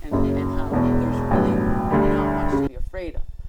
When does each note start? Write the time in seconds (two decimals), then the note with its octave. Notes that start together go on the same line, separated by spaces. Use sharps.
0.11 F#1 F#2 C#3 F#3
0.71 E1 E2 B2
1.31 A1 G2 F#3 B3
1.91 D2 D3 G3
2.52 C#3